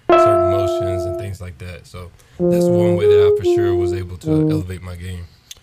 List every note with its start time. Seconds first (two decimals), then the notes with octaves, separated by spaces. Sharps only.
0.10 F4 E5
2.40 F3
3.01 G#4
3.44 F4
4.26 D#3